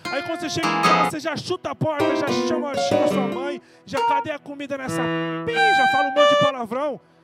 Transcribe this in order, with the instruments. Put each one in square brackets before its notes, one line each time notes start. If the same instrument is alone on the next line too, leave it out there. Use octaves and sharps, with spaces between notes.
[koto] F4
E3 G#3 A#3 E4
F3 B3 C#4 G#4 A4 D#5
[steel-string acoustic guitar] D#4 E4 G4 C5 G5
A#3 B3 F4
C#5 F5
D4 D#4 F#4 B4 C#5 D5
D3 G3 C4
F4
[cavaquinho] A#4
[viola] E3
G5
D5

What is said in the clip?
Aí quando você chega em casa, você já chuta a porta, já chama, xinga sua mãe, já cadê a comida nessa. Pi, já fala um monte de palavrão.